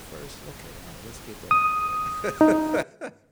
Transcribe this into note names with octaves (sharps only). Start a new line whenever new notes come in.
D#6
D#4